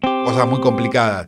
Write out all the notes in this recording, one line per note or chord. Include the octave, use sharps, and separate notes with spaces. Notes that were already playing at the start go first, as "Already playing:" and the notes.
C4 G4